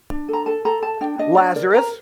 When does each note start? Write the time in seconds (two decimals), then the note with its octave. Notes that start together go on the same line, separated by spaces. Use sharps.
0.10 D4
0.28 A4
0.33 A#5
0.46 A4 A5
0.65 A4 A#5
0.83 A4 A5
1.01 D4 G5
1.19 D4 D#5
1.37 D4 D5
1.55 A#4 D5
1.74 A#4 A#5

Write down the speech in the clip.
Lazarus,